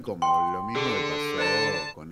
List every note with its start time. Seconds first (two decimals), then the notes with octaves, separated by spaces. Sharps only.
0.22 G5 C6
0.75 D3 G#4
1.38 C5 D5 A5